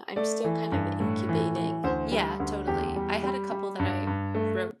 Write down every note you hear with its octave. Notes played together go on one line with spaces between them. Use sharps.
A3 D5
E3
G2
A2
E3
E3
D2 C5
G3
D2
E2 G4
G3
G3
G3
G2
G2
A3